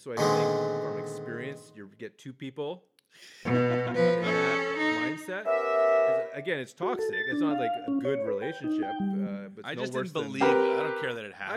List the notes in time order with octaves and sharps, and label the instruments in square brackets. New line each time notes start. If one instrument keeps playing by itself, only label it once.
[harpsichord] A#2 D3 D#3 G#3 B3 C4
[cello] B2
F3 B4
C#4 A4
D#4
[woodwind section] B3 C#4 G4 A#4 E5
[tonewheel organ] F#4
A4
A6
D4
F5
C#4
C#5
B4
G5
D#4
G5
G3
[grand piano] C4 G4 A#4 B4